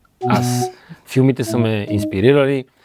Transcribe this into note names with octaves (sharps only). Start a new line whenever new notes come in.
B2 B3
A2 A3
G#2 G#3